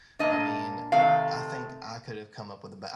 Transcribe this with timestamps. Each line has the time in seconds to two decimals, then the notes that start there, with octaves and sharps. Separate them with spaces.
0.19 A#2 F3 A#3 D4 D#5
0.92 C3 D#3 A3 C4 F5